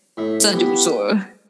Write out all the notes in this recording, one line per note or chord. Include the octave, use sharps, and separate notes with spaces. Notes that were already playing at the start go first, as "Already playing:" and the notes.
A2 E5
E3 G3 B3